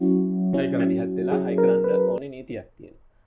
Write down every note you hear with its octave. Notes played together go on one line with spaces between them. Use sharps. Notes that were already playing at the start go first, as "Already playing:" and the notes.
Already playing: F#3 C#4 E4 F#4
F#3 C#4 E4
F#3 C#4 E4 G#4
A#4
B4